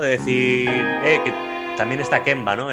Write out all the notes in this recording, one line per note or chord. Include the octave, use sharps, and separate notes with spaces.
C#2
C3 A#3 D#4 D#5 F5 G5 G#5 A#5
A3 F4 B4
F#4 B4